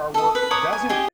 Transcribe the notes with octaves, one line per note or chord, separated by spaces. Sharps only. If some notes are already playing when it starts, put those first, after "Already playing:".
A4 D#6
B4
C#5 A#5 D6 D#6
G#5
G4 G#4 D#5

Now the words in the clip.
our work doesn't